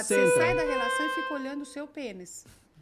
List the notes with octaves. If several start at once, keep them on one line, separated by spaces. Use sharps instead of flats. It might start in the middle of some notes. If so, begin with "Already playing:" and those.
B4
C5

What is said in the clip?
Você concentra. sai da relação e fica olhando o seu pênis.